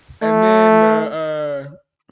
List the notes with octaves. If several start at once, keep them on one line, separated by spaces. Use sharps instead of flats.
A3